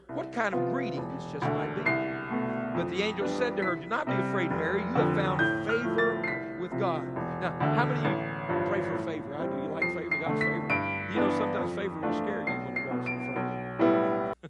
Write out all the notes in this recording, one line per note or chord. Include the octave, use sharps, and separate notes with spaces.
C2
C3 F3 B3 F4
E1
D2 D3
C2 C7
B2 A3
F2
E3 G3 B3 D4
C2 B6
C3 G3
F1
F2 D3
A2 G6
F6
F3 A3 E4
A6
C7
C2 B6
C3 F3
E1
D2 D3
A1
G2 F3
A2
G3 C4 E4
F2 C7
C7
D3 A3
B6
G2 D7
E3 B3 D4
F2
E3 A3 D4 F4
B1 C7
C7
B2 B3
D7
B1
A2 G3 B3 E4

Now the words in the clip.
what kind of greeting this just might be. But the angel said to her, Do not be afraid, Mary. You have found favor with God. Now, how many of you pray for favor? I do. You like favor, God's favor? Do you know sometimes favor will scare you when it walks in the front door?